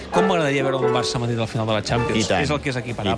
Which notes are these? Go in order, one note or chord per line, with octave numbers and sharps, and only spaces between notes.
A4 D5 E5 F5 G5 G#5
F4 F#4
F#4 A4 B4
A#4 A5 D6